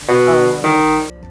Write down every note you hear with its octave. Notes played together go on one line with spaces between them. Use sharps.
B2
D#3